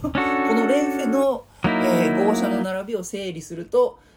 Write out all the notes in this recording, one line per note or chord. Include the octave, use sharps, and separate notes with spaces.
C#4 D4 F#4 A4
F#3 A#3 D#4 E4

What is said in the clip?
こ の連フェの、えー、号車の並びを整理すると、